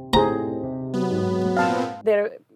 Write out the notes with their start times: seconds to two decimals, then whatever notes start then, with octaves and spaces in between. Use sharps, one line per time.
0.14 A2 G#4 C5 A#5
0.94 F#3 B3
1.57 A#2 B3 C4 F5 A5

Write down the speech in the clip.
Det du